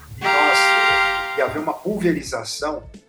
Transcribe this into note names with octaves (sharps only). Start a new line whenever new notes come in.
G4 F5 A#5 C6